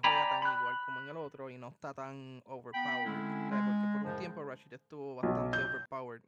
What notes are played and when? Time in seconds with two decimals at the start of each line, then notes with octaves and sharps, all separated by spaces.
0.04 D5 G5 G#5 A#5 B5
0.42 B5 F#6
2.73 B3 G5 B5
3.05 D3 G#3 A3 C4 C#4 E4
3.50 G#3
4.03 F#2 A2 C#3 F3
5.23 B1
5.53 G6